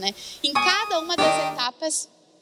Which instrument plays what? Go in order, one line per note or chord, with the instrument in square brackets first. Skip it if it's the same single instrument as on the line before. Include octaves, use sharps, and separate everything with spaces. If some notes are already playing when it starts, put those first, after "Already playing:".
[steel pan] G#5 C#6 [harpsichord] D#6
[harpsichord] D#3 G4 [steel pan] D4